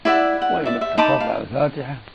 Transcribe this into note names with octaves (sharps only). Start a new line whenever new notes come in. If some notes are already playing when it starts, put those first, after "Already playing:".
E4 D5 E5 F#5
F#5
D5 E5
E5
D#4 A5 B5 D6
F5